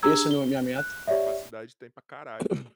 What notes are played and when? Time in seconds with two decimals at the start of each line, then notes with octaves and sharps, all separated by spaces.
0.03 D4 G4 G#4 A#5 E6 G#6
0.31 G7
0.78 F#6
1.07 G4 C#5 D5 E5